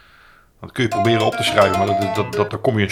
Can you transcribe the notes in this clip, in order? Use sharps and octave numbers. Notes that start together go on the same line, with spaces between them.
F4
C5
C5
A#3
D#4
A4
F4
D#4
A3
B2
G#3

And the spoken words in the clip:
Dat kun je proberen op te schrijven, maar dat, dat, dat, daar kom je een